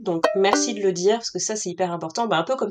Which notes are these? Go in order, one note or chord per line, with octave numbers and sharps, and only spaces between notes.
D#5 E5
D4 G4